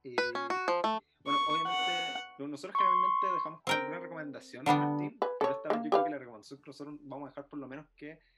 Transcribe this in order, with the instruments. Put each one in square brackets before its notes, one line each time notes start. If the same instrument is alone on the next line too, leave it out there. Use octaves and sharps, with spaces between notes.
[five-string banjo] B4
C#4
F#4
F3
A3
[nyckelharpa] C#6
F#5
[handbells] C6 C#6
[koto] C4 A#4 G5
D3 G3 B3 D4
[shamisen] B4 G#5
A4 C#5
G#3 A#3
G4 B4 F5